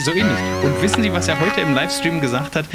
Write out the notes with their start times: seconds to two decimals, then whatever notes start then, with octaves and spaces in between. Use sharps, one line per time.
0.20 F#2 F#3
1.29 C#4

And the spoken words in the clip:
so ähnlich. Und wissen Sie, was er heute im Livestream gesagt hat?